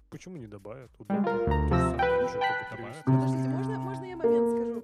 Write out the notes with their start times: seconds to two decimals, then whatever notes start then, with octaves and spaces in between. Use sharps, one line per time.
1.10 G3 G#3
1.24 F4 A#4
1.47 D2 A#5
1.71 C3 F3 E6 A#6
1.99 B4 G5
2.41 G5 A5 B5 F#6 B6
3.07 C3
4.24 A#3